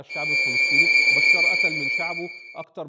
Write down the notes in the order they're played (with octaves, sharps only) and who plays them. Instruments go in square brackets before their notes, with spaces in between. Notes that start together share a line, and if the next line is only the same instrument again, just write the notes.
[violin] C#7 D7